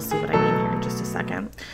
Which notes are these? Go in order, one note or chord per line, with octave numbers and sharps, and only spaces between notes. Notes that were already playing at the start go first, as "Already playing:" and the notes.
Already playing: A2 A3
G#4
B2 F#3 A3 A4